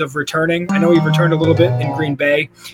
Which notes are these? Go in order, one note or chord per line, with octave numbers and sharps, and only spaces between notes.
G3
D#3
G#2
B2
C#3